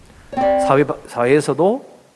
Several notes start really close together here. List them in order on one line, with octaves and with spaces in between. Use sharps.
C#5 C4 D5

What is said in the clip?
사회, 사회에서도